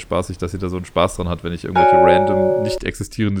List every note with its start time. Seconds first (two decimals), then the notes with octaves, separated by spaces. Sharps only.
1.76 F#4 C#5 D5 G#5 A#5 F6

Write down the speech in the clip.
spaßig, dass sie da so einen Spaß dran hat, wenn ich irgendwelche random, nicht existierende